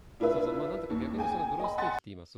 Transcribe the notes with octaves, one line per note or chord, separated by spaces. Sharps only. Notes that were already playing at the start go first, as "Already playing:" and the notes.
D4 E4 F4 B4 E5
D#2
G#4 G5 G#5
D#5 B5
F#5 G#5 C6 A6